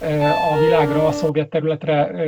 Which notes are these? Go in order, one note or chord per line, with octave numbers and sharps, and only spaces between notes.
A5
A#4
D4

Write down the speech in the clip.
a világra, a szovjet területre